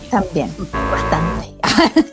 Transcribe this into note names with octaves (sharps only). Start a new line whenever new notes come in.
A1 F#2